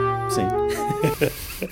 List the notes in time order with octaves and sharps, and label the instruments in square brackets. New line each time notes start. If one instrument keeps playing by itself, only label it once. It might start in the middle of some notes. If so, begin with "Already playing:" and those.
Already playing: [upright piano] A#2 [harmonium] G4
[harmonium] F#4
G#4
G#4
A4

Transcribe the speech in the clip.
Sim.